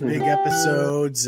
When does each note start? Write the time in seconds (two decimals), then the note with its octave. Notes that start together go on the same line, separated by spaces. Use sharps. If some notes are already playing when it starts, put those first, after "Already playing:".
0.20 G4
0.50 E3 F#6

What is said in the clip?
big episodes.